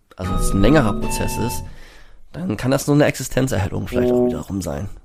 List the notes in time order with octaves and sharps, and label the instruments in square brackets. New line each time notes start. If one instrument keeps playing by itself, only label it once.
[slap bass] D2 [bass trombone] B2 [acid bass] E3 [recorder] D#6
[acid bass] A3
[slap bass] F1 C#3 [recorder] A5
[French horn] B2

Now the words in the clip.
also es ein längerer Prozess ist, dann kann das nur eine Existenzerhellung vielleicht auch wiederum sein.